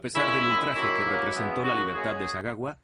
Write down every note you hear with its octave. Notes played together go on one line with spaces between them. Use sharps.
A#2 G#3 C#4 E4
F#2 D#3 G#3
F#2 D#3 F#3 A#3 E4
G#2 F#3 A#3 C#4
C#3 E3 G#3 B3
D#3 A#3 C#4 F#4
F#2 C#3 G#3 C#4 G#4